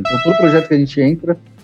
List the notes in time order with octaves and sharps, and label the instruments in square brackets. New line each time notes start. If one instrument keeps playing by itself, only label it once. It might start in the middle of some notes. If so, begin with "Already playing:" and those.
[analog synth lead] E5